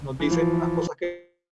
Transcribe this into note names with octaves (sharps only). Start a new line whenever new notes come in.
E3
F3